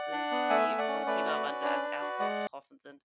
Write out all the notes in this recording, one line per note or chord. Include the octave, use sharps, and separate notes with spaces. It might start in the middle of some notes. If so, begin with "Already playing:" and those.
Already playing: D5 F#5
D4
B3
A3 E5 G#5
A3
D5 F#5
C#4
A3 B4 D5
F#4
C#4
D4
D4
F#4
G#3 D5 F#5